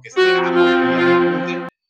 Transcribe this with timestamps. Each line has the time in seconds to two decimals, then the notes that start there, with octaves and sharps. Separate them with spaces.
0.16 F3 C4 F#4
0.56 F4
0.97 F4